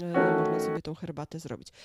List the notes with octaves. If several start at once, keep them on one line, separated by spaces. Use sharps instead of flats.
D#3 A3 C#4 F#4